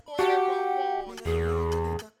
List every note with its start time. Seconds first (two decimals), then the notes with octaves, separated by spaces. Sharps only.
0.19 F#4 G4 F#5 A5
1.25 E2 G#4